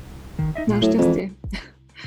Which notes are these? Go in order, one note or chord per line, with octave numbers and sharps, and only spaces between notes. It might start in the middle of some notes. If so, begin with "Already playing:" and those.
D#3
D#4 D#5 E5
A#2 F4
A2 F#3
F2 E3 G#3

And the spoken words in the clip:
Našťastie.